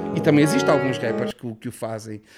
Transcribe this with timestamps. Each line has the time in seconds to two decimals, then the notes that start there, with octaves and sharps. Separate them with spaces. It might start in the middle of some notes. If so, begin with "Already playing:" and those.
Already playing: F#2 E3 G#3
0.39 F#2 D3 F#3 C#4
1.00 A2 G#3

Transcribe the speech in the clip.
E também existem alguns rappers que, o- que o fazem.